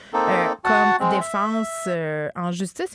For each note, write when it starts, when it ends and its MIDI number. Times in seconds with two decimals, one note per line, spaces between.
0.13 0.53 58
0.13 0.53 60
0.13 0.53 63
0.13 0.53 69
0.65 0.96 66
0.65 0.96 78
0.65 0.96 81
0.99 1.20 56
0.99 1.20 60
1.21 1.93 76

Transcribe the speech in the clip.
euh, comme défense euh, en justice.